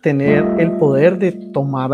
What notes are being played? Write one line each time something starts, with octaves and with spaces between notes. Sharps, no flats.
G3 A3 F4 D#5 E5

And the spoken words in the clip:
tener el poder de tomar